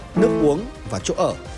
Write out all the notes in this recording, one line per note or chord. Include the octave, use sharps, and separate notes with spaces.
E3 A3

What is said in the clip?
nước uống và chỗ ở,